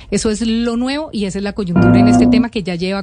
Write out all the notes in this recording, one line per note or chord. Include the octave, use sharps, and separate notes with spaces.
A1 F3 B3 F4 F5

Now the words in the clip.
Eso es lo nuevo y esa es la coyuntura en este tema que ya lleva,